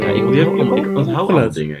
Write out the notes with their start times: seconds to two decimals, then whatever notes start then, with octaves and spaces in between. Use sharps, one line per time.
0.02 G3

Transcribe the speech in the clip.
Ja, ik Je onthoud je ik onthoud allemaal dingen.